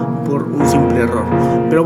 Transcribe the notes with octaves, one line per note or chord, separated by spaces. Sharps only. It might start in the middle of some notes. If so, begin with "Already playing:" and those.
Already playing: C#3 E3 A#3
F2 C#3 F3 A#3
C#3 F3 A#3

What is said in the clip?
por un simple error. Pero